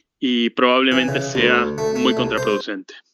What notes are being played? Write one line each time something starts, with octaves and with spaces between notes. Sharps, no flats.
E3
C#3
D2
A3
A3
C2
C5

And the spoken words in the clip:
y probablemente sea muy contraproducente.